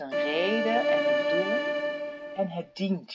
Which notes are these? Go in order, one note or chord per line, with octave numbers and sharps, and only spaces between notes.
D4 D5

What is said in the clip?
een reden en een doel en het dient